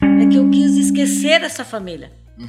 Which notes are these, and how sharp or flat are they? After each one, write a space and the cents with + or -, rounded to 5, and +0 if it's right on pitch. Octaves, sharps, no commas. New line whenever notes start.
G3 +30 C#4 +5